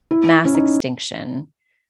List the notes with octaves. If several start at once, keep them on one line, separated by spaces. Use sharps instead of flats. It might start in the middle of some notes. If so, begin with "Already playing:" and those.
E4
C#4
D#4